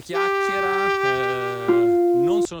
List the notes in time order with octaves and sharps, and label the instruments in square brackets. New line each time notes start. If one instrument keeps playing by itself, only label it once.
[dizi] G4
[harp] F4